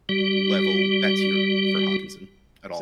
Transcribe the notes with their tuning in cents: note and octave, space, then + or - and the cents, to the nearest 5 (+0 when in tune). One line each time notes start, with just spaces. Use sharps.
G3 +0 G4 -45